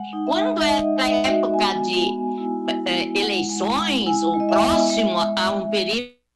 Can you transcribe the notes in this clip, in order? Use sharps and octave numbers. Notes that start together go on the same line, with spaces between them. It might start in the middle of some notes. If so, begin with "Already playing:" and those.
Already playing: G#3 F#5
D#4
E5
G#3
D#4 D#5
G#3
E5
F#4
B3 G#5
B3
B3
E4
E4
E4
G#3 F#5
G#3
G#3
E4 G#5
G#3
D#5
E5
B3
G#3
G#3